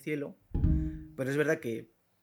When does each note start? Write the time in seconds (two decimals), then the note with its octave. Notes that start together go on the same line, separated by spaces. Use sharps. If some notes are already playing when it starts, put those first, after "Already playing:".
0.55 C#3
0.64 D#3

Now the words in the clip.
Cielo. Pero es verdad que